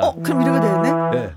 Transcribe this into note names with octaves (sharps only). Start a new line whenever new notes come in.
E3